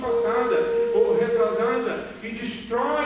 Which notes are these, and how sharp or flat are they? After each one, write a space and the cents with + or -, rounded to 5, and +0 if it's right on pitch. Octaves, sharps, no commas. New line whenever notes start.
A#4 +5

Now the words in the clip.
passada ou retrasada, e destrói